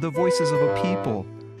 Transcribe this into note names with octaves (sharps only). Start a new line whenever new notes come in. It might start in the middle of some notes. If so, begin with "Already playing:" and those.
B4
G2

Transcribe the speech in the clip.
the voices of a people